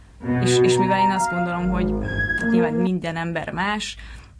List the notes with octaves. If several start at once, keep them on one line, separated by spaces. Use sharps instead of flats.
B2
A#5
F5
G#1
G#6
A#3